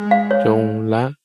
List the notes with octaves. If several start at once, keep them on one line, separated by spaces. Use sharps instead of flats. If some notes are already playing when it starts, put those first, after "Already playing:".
Already playing: G#3
F5
C#5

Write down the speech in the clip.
จงละ